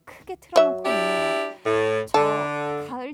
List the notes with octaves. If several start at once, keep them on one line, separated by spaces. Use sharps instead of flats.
F#3 E5
D4 E4 G4
A2
D3 A4